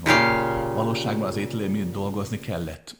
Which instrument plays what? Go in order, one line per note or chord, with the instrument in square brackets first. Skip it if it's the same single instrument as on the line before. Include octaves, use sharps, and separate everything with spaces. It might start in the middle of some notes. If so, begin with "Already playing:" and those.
[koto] A#2 C#3 G4 F5